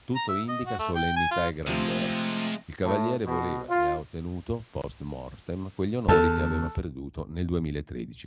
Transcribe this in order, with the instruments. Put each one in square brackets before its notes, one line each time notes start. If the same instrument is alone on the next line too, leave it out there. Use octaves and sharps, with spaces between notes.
[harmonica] A#5
E5
D#5
F#4
A3
G5
G#5
F4
[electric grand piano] C3 F3 C4 [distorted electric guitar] G#3 F4 [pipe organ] A3
[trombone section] A2
B2
F4
[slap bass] E2 [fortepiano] A4 A5